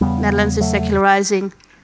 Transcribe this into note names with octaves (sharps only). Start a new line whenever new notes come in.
E2 C#3 G3 B3
F#3 A3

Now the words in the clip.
Netherlands is secularizing,